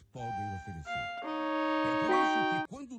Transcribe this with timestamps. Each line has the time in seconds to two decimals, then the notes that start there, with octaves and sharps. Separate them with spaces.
0.20 G5
0.86 F5
1.24 D#4 C#5
2.09 F#4 F5 G5 C#6